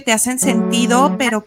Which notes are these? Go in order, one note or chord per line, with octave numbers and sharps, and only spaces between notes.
F#3 A3